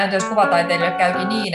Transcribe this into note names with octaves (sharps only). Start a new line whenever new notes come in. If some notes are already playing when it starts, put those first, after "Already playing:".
A3
C#4
F#5
C3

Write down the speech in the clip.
entä jos kuvataiteilijoille käykin niin,